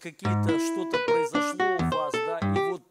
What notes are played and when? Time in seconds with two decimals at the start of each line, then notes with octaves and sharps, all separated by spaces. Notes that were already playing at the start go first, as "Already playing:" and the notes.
0.25 G#2
0.49 E4
0.94 B4
1.08 A#4
1.35 D4
1.60 F#4
1.79 E2
1.92 C5
2.14 A4
2.42 G2
2.56 G4